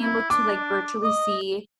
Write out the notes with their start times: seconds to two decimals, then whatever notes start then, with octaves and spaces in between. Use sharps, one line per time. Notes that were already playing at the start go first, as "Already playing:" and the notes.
0.02 E4
0.30 D4 D6
1.03 D#5